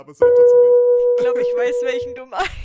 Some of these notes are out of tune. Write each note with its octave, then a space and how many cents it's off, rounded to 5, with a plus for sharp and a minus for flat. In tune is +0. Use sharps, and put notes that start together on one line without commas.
B4 -20